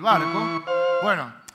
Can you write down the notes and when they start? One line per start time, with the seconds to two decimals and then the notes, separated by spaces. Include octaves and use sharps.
0.11 E3 C#6
0.67 C5 F5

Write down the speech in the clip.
barco. Bueno,